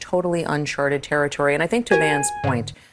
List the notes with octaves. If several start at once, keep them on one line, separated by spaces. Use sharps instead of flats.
F#4 G4 A#4 G#5
G#2 D3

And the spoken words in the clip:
totally uncharted territory. And I think to Van's point,